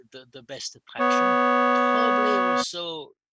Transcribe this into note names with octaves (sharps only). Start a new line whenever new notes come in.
B3 C#5